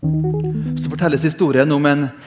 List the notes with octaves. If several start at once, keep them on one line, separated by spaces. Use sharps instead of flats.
D#2 D#3 C#4
D#4
F#4
G#4
F#4
A3
B3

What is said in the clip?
Så fortelles historien om en,